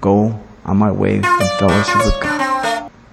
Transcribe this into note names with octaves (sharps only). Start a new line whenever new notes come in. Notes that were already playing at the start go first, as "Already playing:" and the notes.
F4
D5
A2
F4
C#5
D4
C4
A3